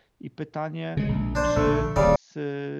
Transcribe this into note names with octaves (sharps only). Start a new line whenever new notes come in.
C#3 G#3
A#1
D4 C5
A#1 D3 A3
D#1 G2 C#3 D5